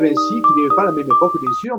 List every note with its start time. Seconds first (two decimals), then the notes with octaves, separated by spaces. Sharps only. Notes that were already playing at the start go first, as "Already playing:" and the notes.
Already playing: D#4 G4 A#4 D5
0.17 D#6
0.44 D6
0.70 D#4 G4 A#4 D5 D#6
1.11 D6
1.47 D#6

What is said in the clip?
Vinci, qui n'est pas à la même époque bien sûr,